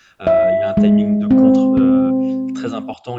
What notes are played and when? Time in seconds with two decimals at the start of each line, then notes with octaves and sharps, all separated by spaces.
0.27 E5
0.77 G#3
1.31 C4
1.77 C4